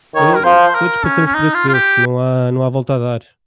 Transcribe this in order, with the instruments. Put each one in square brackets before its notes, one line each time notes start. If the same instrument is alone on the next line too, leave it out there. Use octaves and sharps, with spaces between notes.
[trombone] D#3 [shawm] C#5
[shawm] A#4
[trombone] F3 [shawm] C5
[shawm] A#4
C#4
C#4
D#4
F4
F4
G4